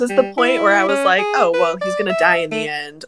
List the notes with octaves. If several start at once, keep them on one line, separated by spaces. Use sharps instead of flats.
G3
E4
C#4
G#4
B4
D5
E5
A3